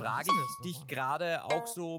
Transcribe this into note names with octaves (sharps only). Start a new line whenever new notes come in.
C#6
A#3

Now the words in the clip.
frage ich dich gerade auch so